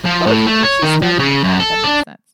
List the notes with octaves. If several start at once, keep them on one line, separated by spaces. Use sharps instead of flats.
F3
A2
A3
C#5
D#3
F3
C#3
F#2
A4
D4